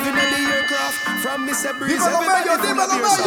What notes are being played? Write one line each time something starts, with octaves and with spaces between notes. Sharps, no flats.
A6 C7 F#7